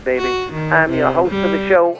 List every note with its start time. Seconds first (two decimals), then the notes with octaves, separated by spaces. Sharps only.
0.16 F#4
0.52 D#3
0.89 C3
1.28 G3